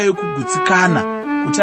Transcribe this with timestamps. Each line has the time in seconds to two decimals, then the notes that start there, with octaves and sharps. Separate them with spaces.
0.15 G#4
0.45 F#4
0.88 A3
1.27 D4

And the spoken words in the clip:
yekugutsikana kuti